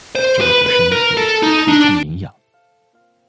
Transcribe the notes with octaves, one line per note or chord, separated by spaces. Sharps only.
C5
B4
B4
A#4
A4
D#4
D4